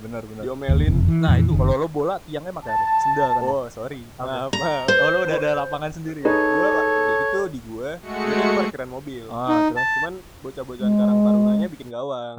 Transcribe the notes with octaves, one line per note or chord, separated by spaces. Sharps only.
F#1 D#2
F#1 F2 C3
E3
F2 A#2 E3
F#1 D#3
A5
A#5
C5
D#4 G#4 A4 B4 C#5
G#3 A3 F#4 C#7
D#4
A5
G#3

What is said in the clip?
benar benar. Diomelin. Nah, itu kalau lo bola tiangnya pakai apa? Sendal kan. Oh sorry. Apa? Maaf, maaf. Oh, lo udah ada lapangan sendiri ya? Gue jadi tuh di gue sebenarnya itu parkiran mobil. Ah, terus Cuman bocah-bocahan Karang Tarunanya bikin gawang.